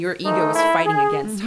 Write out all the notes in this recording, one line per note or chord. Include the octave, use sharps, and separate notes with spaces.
G#2 D#3 A3 D#4
E4
G#4